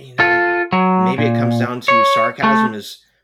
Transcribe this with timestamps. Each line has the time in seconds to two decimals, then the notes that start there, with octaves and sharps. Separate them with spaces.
0.20 F4 A4
0.73 F#3
1.18 A#2
1.88 C#5
2.44 A3